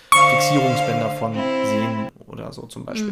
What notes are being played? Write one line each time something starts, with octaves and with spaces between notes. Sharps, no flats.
D3 C5 F5 C#6
C4 E4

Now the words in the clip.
Fixierungsbänder von Sehnen oder so zum Beispiel.